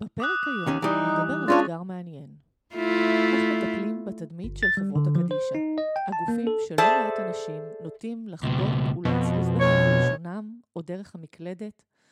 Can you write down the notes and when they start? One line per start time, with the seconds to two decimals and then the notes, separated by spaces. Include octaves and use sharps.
0.20 D6 D#6 F#6
0.66 D#2 D#3 C#4
0.82 E3 G3 D#4
1.48 G#3 C#4 D4 F4 C#5 A6
2.75 A3 E4 F4
4.44 G1
4.63 A6
4.77 G3
4.96 D3
5.15 F3
5.31 C5
5.55 D#4
5.78 D#5
5.96 G5
6.12 A5
6.28 A#3
6.47 A4
6.78 G#4 A4 C5 D5 E5 A5
8.43 C#2 B2
9.05 F2 B2
9.60 D2 C#5